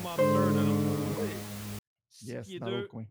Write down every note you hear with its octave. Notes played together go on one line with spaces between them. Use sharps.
G#2 D3 G#3 C5